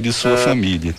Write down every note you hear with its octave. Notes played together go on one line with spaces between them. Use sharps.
B2